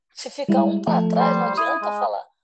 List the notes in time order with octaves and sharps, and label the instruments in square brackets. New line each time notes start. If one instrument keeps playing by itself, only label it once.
[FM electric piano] G3 G#3 E4
F3 A3 A4
[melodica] G3 C5
[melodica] E4 [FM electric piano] D#6
[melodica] G#3